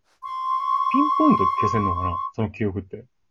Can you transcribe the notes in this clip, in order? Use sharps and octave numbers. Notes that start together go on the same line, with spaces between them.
C6 C#6